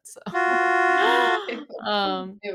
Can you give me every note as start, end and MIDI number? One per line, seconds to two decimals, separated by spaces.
0.33 1.35 65
0.33 1.35 66